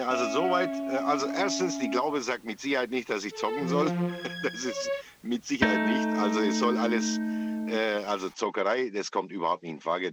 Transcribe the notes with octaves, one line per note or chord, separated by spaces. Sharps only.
C#4 E5
A4
F3
G#6
C#5
A3 D#4